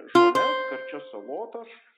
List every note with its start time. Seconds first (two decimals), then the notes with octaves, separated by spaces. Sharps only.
0.15 F4
0.35 C5